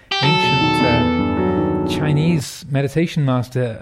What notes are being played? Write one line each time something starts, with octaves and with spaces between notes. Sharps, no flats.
G4
F#3 A4
E1
D#3
E2
B3
G2
F#3
D#3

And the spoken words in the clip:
ancient uh, Chinese meditation master.